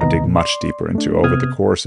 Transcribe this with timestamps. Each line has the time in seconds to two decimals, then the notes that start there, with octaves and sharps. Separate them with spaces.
0.01 C2 D#3 B3 D#5 A#5
0.24 A#2
0.38 D5 C6
0.95 A3 D4
1.24 C3 B3 D#6 F6 G#6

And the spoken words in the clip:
to dig much deeper into over the course